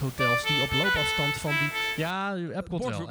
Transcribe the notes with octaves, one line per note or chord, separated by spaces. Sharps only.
D5
A4
A4
B4
A4
E4
A4